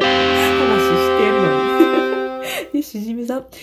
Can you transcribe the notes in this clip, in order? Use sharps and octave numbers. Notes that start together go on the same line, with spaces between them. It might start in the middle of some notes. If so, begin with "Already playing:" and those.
C4 G4 F5